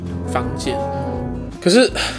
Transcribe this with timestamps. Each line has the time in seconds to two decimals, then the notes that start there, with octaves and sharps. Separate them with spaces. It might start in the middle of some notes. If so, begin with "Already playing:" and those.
Already playing: F1 F2 C#3
0.24 B3
0.63 F1 F2 C#3 C#4
1.02 B3